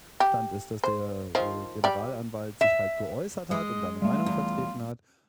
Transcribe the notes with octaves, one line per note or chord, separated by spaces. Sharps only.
G4
C5
D#3 F3 C5
G3 D5
E5
G#3 D#5
G3 A3 F4
E2